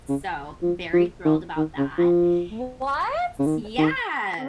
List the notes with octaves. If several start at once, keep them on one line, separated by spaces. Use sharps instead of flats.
C#3
F3
F3
D#3
D#3
C#3
F3
C#3
D#3
D#3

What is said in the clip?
So, very thrilled about that. What? Yes.